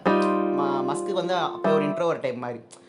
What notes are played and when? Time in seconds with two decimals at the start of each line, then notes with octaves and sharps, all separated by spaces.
0.06 G3 D#4 F4 C5
1.64 G3 E5 D#6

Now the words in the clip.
ம மஸ்க்கு வந்து அப்போ ஒரு இன்ட்ரோவர் டைப் மாதிரி.